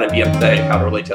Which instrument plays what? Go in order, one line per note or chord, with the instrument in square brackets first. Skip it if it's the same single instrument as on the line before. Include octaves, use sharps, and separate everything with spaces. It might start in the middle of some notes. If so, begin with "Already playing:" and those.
Already playing: [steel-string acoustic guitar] D#4
F2
D#3
C4
D#3 C#4
D#3
F2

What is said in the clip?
to be empathetic, how to relate to